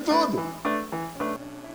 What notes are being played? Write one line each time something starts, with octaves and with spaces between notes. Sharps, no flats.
A3 D4 B4
E3
A3 D4 B4
E3
A3 D4 B4